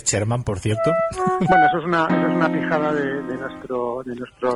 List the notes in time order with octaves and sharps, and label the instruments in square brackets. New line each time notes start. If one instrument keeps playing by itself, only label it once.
[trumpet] E5
F#4
F#5
[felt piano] F3 C4 D#4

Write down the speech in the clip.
chairman, por cierto? Bueno, eso es una, eso es una pijada de, nuestro, de nuestro